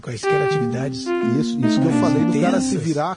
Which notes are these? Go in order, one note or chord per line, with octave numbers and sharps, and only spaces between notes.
G4
D#3
A#3
A3
C4
F4
A3
A#3
A3 D#4
C4
A#3 D4
C4
A#3
C4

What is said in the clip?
quaisquer atividades. Isso, isso que eu falei no cara se intensas. virar